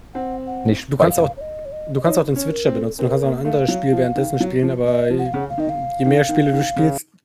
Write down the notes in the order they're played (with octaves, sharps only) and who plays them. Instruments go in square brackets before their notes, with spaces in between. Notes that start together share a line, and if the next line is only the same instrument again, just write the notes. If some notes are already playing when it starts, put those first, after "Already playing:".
[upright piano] C4 [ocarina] F#5
[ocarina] F#5
F5
C#5
D#5
C#5
D#5
D#5
[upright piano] D#4 [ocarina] C#5
[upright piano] C#4
[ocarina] A#4
[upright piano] C4
[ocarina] A4
[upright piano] C4 [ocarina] A#4
[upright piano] A#3
[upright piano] A3 [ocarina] F5
[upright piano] F#3
F3
D#3
F#3
F3
[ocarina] D#5
[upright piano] F3
[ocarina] F#5
F5
[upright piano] C#3 [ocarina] F#5
[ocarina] F5
[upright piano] D#3 [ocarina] D#5
[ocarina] F5
[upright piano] D#3
D#3
D#3
C#3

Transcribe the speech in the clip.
nicht Du kannst auch, du kannst auch den Switcher benutzen. Du kannst auch ein anderes Spiel währenddessen spielen, aber je mehr Spiele du spielst,